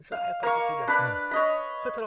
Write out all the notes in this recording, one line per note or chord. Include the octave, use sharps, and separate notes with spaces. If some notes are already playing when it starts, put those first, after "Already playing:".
F5
A#3 C#6
D4 B4 D5 B5
C#5 D#5 B5